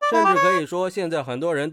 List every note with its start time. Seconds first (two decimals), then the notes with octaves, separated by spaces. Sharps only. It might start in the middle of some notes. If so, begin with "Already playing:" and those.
0.02 D5
0.13 E4
0.24 G4
0.36 C#5